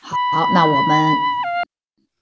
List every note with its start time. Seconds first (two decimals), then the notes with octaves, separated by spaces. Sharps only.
0.12 B5
1.44 F5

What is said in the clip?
好，那我们。